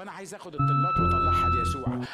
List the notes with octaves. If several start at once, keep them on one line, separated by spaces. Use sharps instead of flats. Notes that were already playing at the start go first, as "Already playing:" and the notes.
C#3 E6
E1 F2 F3
B2